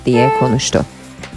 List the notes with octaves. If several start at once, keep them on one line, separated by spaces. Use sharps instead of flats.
A4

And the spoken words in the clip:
diye konuştu.